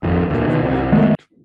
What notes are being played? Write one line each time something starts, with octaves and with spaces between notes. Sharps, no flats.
G#1 F2
D2 A#2
B2 D#3
C2
D#3 G#3 A3 B3